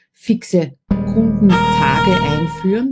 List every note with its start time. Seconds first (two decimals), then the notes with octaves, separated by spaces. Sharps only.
0.91 D#1 G3 G#3
1.49 A#4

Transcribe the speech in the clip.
fixe Kundentage einführen,